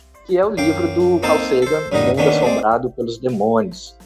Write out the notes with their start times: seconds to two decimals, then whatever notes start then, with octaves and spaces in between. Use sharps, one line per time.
0.57 F#2 F5 G5 D6
1.23 A#3 C4 D#4 A4 C5 A5
1.62 A4 C5
1.92 F#2 A2 D3 G3 D#4 D#5
2.18 D#3 A#3 B3 C#4 D4
2.43 G#3 C4 D5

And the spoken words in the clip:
que é o livro do Carl Sagan, O Mundo Assombrado pelos Demônios.